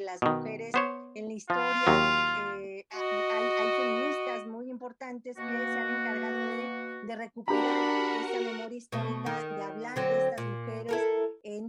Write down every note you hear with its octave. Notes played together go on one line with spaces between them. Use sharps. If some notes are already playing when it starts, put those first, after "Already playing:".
B2 D#3
B3 C5 C#5
F3 F4
D#2 F#3
F#4 D#5
B2 A#3 F#4
D4 F#4 G4 A#4 F#5 A#5 B5
B2 A3
D#3
D3 F#3 C4
A#2
E4 A4 A#4